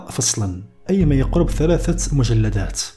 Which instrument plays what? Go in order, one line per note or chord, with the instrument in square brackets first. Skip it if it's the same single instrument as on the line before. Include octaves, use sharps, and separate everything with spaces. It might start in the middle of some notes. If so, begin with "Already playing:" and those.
[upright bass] F1 A2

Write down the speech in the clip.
فصلا. أي ما يقرب ثلاثة مجلدات.